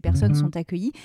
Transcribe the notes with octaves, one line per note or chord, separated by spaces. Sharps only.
F2
C#3
G#2
D3